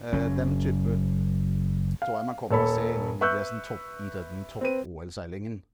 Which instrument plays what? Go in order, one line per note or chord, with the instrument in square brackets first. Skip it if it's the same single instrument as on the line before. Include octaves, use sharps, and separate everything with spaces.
[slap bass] F#1 F#3 C#4
[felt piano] F5
D#1 A4 C#5 B5
B4 E5 C#6 E6 F#6 G6
C4 B4 D#7